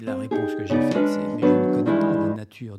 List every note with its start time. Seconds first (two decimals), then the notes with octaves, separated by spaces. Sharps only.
0.07 C4
0.31 D#4 G4 G#4
0.70 C#3 B3 D#4 D5
0.94 G#3 C#4 D4 A#4 B4 D#5
1.42 D#3 F#3 B3 D4 B4
1.86 G2 D#3 E3 G3 G#3 E4